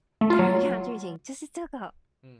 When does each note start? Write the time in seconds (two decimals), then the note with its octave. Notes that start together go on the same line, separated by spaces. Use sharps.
0.21 A3
0.30 F4
0.39 F#3